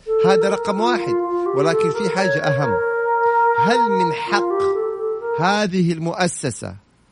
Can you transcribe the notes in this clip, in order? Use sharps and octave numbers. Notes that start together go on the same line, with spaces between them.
A4
A#4
F4
F4
F4
G4
A4
A#4
C#5
C#5
A#4
F4
G4
A4
A4
A#4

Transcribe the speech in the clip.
هذا رقم واحد. ولكن في حاجة أهم. هل من حق هذه المؤسسة